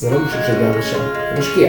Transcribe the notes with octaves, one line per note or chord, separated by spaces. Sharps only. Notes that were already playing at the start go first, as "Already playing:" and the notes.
Already playing: A#3
F#4
G#3
C#4
G#3
F4
G#3
C#4